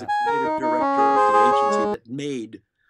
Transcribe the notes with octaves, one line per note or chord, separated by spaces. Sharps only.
G#5
A#4
D#4
D#4
C#4
G#4
C5
G#4
C#5
G#3